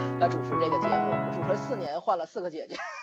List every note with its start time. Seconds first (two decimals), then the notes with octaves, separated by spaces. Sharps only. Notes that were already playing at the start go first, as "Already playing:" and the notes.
Already playing: B2 C#4
0.22 B2
0.52 E3 C#6
0.72 B5
0.82 G#3 E5
0.92 F#5
1.12 C#3 E5
1.42 C#3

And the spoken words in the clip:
来主持这个节目。主持四年，换了四个姐姐，